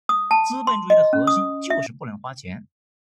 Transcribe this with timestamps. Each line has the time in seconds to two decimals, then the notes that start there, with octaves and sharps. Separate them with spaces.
0.09 D#6
0.31 A5
0.67 C6
0.90 D#5
1.13 C#4
1.27 D#6
1.70 E5